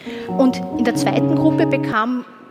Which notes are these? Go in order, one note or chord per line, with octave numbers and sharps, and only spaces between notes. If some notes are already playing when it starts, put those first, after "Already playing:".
A#3
F#3
F#3
D#4
C#3
C#3
D#4
G#4